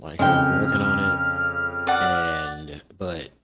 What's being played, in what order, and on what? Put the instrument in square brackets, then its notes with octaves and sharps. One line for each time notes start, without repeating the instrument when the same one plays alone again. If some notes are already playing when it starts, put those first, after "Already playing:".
[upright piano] F2 C#3 [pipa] G#3 G5 [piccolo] F6
[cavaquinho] D5 F#5